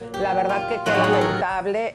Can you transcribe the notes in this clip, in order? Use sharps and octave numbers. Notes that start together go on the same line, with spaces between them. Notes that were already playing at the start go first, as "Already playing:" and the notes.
Already playing: A#2 F#3 A#3
G4
F4
A2 F#3 B3 D#4 F#4
G4
G#4
A4
A#4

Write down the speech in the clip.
La verdad que qué lamentable.